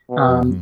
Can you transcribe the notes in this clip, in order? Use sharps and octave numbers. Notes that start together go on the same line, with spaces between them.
B2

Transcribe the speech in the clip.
um, Mhm.